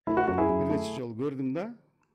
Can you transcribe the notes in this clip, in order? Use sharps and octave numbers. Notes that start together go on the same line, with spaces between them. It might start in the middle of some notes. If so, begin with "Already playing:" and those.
A3 E4
F#4
F#2 F#4
E4 G#4
F#2
A3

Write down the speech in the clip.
бир нече жолу көрдүм да.